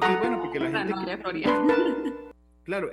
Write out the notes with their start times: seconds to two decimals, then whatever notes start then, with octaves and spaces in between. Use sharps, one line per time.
0.02 A4 F#5 A#5 D#6
0.24 F4
0.61 E4
1.46 D4 B4 C6
1.69 A#4 B4 A5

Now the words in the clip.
que es bueno, porque la gente. claro,